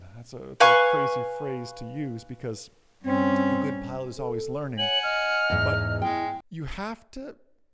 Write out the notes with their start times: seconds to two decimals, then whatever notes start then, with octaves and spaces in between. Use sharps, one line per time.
0.60 B4 F5 G#5 C#6
3.04 G2 C4 C#4
4.17 A4
4.78 C#5 F#5 G#5 F#7
5.03 D#5 F6
5.50 E2 G#2
6.02 G#3 E4 G5